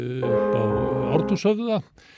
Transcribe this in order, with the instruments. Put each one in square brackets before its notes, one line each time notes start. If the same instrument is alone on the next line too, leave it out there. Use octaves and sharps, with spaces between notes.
[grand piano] G#3 C5
G#3
G#3
C2
G#3
G#3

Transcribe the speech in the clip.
upp á Ártunsöfða.